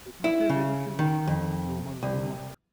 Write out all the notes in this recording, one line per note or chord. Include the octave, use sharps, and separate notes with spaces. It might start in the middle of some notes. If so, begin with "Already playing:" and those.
E4
C#3
D#3
F2
C2